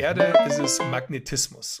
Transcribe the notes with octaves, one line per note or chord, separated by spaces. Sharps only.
E3 D5
A#3 E5
D5
E4 C5
E3 C5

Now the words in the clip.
Erde ist es Magnetismus.